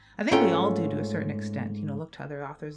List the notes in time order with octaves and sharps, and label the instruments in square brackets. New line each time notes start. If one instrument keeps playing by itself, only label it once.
[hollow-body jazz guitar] G#2 A3 C#4 F4 G5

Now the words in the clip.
i think we all do to a certain extent you know look to other authors